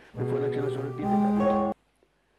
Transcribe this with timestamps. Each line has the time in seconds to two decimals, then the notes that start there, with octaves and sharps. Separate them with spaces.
0.15 B2 G#4
0.57 G4
1.02 G#3 G5
1.36 E2 C#5